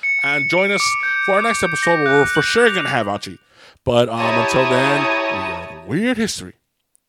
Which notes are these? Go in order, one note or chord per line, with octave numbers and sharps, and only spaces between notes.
C#7
D7
D6
G6
D6
A#6
F#6
F#7
F7
E4 G4 C#5 A5 A#5 D#6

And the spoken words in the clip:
And join us for our next episode where we're for sure gonna have Achi. But um, until then, we are the Weird History